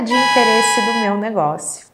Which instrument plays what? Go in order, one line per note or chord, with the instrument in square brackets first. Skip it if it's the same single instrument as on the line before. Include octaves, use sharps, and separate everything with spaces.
[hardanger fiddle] G#5 B5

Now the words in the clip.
de interesse do meu negócio.